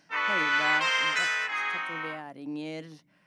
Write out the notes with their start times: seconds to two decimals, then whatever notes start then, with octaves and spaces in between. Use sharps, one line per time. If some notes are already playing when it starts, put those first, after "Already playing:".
0.11 B3 D4 F#4 A4 B4
0.79 A3 C4 D#4 A#4 C5
1.14 A4 B4
1.48 C4 D#4 F#4 G#4